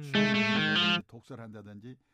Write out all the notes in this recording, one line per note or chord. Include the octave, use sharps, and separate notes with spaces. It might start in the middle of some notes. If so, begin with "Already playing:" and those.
G#3 A3
A3
D#3
F3